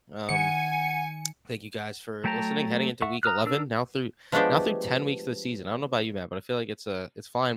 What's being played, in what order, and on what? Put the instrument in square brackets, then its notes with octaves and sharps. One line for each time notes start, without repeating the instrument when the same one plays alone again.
[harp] D#3 D7 [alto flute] F#5 [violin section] G#5 [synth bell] C#7
[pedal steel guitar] F#3 A3 G5 A5 A#5
E5 F#5 C#6
A#5 D#6 F6 F#6
D4 A#4 E6
[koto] F3 G#3 A3 B3 D4 G4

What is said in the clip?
Um, thank you guys for listening. Heading into week 11 now through now through 10 weeks of the season. I don't know about you, Matt, but I feel like it's a uh, it's flying